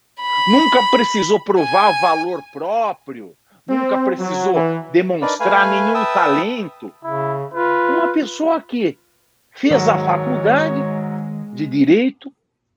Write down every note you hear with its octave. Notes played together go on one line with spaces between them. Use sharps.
B5
G#5
C4
F#3
E3
D4 D#4 A#4 B4 D5
A3 B4 F5 G#5
B4 E5 G5 A5 D#6 E6
C#3 E4
F4 B4
G#2 D#3 F#3 G#3 C#5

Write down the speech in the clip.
nunca precisou provar valor próprio, nunca precisou demonstrar nenhum talento. Uma pessoa que fez a faculdade de direito